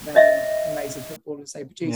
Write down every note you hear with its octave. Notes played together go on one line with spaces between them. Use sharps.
C#5 D#5 E5